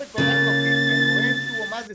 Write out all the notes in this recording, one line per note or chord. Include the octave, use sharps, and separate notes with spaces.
C#3 A#3 A6